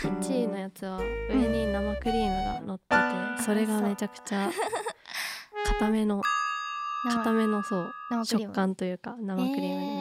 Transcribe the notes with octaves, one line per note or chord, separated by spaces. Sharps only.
F#3 G3 D4
G#1 A#4
C2 D5
D1 F#5
E3
B3 D5 A5 F6 F#6
G#4
D6 D#6 G#6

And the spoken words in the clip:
1位のやつはうん上に生クリームが乗ってて、あそれがめちゃくちゃ 固めの生固めのそう食感というか生クリーム